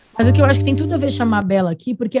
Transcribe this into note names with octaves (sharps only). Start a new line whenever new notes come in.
G2